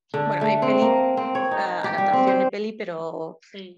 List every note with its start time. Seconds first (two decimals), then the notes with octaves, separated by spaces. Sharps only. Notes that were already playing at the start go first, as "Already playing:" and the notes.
0.14 D3
0.41 A3
0.62 C4
0.82 A#3
1.17 C4
1.35 C#5
1.51 D#4
1.84 G4
1.98 G3
2.13 C4
2.27 C5